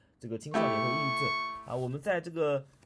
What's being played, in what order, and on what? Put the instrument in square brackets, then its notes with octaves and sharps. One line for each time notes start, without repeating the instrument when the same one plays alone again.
[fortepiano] A3 E4 G4 [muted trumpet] C#6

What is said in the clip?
这个青少年会抑郁症啊。我们在这个